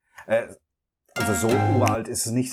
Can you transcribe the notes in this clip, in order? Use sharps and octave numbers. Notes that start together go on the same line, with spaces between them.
A#3 F5
G#2 C4